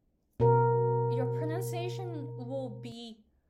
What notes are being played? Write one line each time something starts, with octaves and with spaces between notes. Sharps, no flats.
B2 A#4